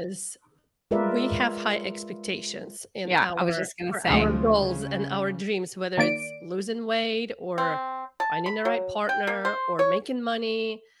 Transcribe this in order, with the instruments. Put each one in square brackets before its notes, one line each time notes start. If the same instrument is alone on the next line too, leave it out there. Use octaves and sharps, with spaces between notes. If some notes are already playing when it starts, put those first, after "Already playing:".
[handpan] G#3 F4 A#4 B4 D5 E5
[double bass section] D2 C3 F3 G#3 A3
C#3
[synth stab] D#3 A#3 D5 D7
[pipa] C4
A5
B5
F#3
G5
A#3
C5
C#5